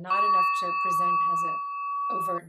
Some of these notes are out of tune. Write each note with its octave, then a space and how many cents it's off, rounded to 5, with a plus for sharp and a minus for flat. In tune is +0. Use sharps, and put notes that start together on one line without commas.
C#6 +40